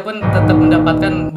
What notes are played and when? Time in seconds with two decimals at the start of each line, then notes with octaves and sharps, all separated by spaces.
0.21 D#1 B1 G#2 D#5